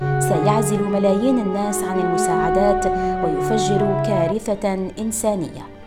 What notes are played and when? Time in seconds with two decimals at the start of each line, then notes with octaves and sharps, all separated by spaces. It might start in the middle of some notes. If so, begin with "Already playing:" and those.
Already playing: C#3 F#4
0.33 D3 G#4
0.76 F#3 G#4
1.62 G#3 F#4
2.92 F#3
3.34 D3 F#4
3.78 C#3 E4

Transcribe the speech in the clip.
سيعزل ملايين الناس عن المساعدات ويفجر كارثة إنسانية.